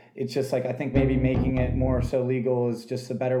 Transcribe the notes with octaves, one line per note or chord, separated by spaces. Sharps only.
B1 C#3 G3 C4
D1 A#1 B3
D#1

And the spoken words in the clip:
it's just like I think maybe making it more so legal is just a better